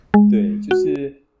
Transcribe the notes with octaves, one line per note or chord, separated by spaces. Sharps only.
G#3
F#4